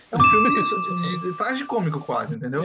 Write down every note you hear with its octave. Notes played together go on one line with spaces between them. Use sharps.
D6 E7